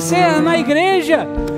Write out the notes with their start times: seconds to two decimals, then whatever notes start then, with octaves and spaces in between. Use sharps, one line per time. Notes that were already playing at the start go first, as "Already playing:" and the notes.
Already playing: E3
0.09 F3
0.23 F3
0.38 B3
0.54 A#3